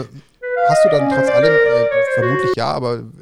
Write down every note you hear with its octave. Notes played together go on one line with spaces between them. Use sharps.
B4
F5
D#5
D5
C#4
C5
D5
A#4
D5
C#5
C5
F#4